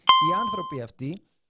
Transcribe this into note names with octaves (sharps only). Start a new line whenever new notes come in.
C6